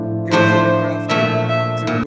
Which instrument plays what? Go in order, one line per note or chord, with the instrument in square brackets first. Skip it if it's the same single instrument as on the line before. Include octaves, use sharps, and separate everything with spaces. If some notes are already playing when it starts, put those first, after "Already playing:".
Already playing: [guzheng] A2 F3 A3 D4
[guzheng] A2 F3 A3 D4 [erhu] C5
[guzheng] A#2 F3 A3 [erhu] E5
[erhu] E5
[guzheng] A#2